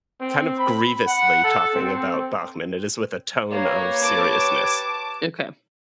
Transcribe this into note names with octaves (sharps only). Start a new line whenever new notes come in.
C4
B5
F#5
A4
C4
A#3 G4 B4 C#5
A5 D6